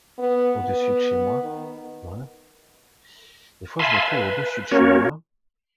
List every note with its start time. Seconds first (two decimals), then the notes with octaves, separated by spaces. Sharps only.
0.19 B3
0.65 B3
1.43 D#3
3.79 E5 F5 G#5 A5 B5 C6
4.08 B4
4.71 A#3 C#4 F#4 A#4 C#5